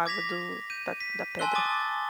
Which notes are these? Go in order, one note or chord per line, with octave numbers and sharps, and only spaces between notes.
D6 G#6 A#6 B6 F7
G6 D#7
B6
G#5 A5 C6 E6 F#6 G7
G#5 D6 D#6 A6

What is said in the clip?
água do, da, da pedra.